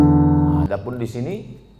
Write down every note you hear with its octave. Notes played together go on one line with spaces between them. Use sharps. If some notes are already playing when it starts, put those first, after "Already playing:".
Already playing: E2 D3